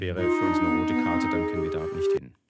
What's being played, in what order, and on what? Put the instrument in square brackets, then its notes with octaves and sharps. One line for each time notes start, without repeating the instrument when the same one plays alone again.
[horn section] D#4 [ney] F4
[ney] D4
B3
B3
B3
C4
G#4
G4
G4